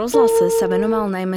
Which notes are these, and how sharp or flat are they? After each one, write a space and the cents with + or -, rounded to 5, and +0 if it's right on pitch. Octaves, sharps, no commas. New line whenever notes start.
A#4 -40